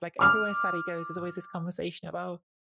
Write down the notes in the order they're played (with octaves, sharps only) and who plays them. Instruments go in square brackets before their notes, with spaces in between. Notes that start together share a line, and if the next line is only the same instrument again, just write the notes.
[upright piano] D6 F6